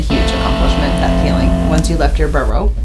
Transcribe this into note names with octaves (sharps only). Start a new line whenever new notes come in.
F2 A3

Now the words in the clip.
huge accomplishment. That feeling once you left your burrow.